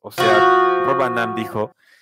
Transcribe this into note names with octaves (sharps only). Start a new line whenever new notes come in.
F3 F#4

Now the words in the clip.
O sea, Rob Van Damme dijo,